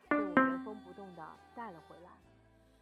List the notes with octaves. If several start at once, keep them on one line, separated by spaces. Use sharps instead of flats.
D4
C4